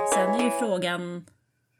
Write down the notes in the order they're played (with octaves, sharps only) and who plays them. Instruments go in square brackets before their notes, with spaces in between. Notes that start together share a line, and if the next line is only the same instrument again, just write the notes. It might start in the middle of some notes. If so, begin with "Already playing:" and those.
Already playing: [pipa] G#3 [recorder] C#5
[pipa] E3
E3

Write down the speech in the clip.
Sen är ju frågan